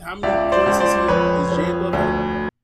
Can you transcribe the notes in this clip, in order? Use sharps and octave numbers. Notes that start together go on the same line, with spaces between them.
C#2 D5 E5
C5 D5
C#2
C5 D5
F2 B4 C#5
F3
D2